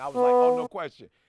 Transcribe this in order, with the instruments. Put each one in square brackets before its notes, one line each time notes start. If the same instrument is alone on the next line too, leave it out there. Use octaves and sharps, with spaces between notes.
[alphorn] B3